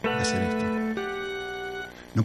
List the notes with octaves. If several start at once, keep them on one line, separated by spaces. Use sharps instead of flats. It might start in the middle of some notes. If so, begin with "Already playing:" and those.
A3 A4 B4 F#5
G4 F#5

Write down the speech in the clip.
hacer esto. No